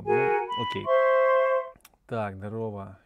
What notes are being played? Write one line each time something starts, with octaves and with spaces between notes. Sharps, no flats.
F#4 G#4 A#4 G#5
B5
C5 E5 C6 C#6